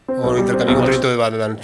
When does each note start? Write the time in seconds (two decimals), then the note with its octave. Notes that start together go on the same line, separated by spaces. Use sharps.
0.08 C4
0.24 B1
0.38 G3
0.53 C4
0.68 B1
0.82 C4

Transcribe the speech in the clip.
O lo intercambió con. Trinito de Badland.